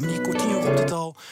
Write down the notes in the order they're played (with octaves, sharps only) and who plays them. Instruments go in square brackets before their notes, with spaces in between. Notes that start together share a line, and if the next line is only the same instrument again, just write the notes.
[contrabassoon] B1 [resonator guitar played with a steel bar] B4
[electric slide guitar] A4 [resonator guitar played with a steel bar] C#5 D5
[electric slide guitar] C#3 [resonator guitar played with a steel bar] F4 G#4 [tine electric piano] A4 C#5 E5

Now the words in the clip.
Meneer Coutinho roept het al.